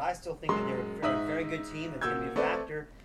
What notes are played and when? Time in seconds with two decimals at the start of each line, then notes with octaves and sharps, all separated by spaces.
0.49 F#2 F#3 G#3 C6
1.02 G#2 D#4 E5 D#6 B6 F#7
2.01 A#2 F#4 E6 G6 G#6
2.36 A3 C4 A4 B4 D5